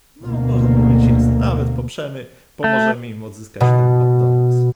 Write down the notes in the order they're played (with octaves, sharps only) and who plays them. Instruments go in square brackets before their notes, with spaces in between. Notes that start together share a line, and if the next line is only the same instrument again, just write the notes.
[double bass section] D2 B2 A#3
[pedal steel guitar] A3
[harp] B2